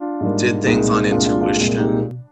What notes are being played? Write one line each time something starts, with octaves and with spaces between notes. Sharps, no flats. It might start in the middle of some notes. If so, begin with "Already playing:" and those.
Already playing: D4 F4
G#2 G3 A#3
C2 A#2 G#3 D#4
C2 A#2 G#3 D4 F4
D4 F4
D4 F4
C2 A#2 G#3
D#4 G4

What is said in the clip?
did things on intuition.